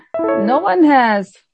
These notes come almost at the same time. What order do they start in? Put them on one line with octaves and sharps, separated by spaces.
E5 E4 A4 C#5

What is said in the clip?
no one has